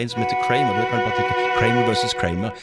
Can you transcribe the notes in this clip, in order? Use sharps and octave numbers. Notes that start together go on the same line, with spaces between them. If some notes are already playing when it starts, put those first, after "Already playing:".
F#4 B4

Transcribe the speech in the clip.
er en som heter Kramer. Da kan du bare tenke Kramer versus Kramer.